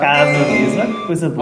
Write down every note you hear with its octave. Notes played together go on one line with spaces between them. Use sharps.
C4 D5 C7
F#3 C#4 D4
D2 G#3 D#6
D6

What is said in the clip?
casa mesmo. Olha que coisa boa.